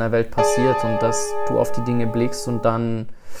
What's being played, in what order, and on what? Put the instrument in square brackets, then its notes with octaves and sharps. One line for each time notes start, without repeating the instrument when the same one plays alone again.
[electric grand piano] G#4 D5 A5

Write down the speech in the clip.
in der Welt passiert und dass du auf die Dinge blickst und dann